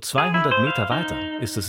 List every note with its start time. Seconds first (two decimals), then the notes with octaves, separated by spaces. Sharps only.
0.18 G#4
0.34 E4
0.51 C5
0.67 F5
0.92 D#4